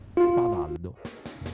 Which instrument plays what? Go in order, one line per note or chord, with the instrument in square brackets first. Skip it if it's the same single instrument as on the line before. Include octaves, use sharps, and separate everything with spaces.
[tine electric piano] F4